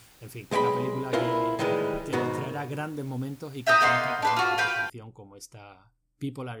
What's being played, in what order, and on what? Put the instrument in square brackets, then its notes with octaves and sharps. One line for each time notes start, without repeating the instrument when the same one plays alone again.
[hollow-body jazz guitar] B1 G#3 D5 G5 B5
C2 A#2 E4 F4 A#4 B4
A2 D#3 E3 G3 G#3
G#2 B2 D#3 F#4
[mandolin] E5 G5 A#5 D#6
A#3 B3 D#4 C6
D4 B4 C6
F4 F#4
B4 F5 G5 B5